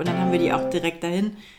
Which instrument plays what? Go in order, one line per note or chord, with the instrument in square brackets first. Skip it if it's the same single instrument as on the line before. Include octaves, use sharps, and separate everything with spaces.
[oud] C3 G3 A3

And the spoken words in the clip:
Und dann haben wir die auch direkt dahin